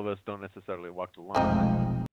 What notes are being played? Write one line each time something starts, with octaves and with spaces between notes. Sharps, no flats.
F1 B1 F3 G#3 C4 D#4